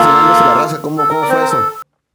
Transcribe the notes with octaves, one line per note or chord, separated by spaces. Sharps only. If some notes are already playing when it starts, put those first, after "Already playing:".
Already playing: A#3 F4 A4
A4
A#4
D5
C4 C5
A#4
A4